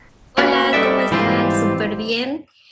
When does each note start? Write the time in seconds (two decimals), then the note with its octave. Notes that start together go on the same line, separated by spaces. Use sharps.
0.38 A#3 C#4 F#4 B4
0.73 G3 D#4 A4 D5 E5
1.11 G#2 E3 G3 C4 F4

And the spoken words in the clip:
Hola, ¿cómo están? Súper bien.